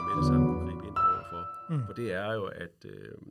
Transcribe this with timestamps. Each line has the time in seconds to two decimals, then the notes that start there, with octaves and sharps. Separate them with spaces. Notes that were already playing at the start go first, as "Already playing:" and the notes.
Already playing: B5 D6
0.14 E2 D3 F#3 B3
0.96 E6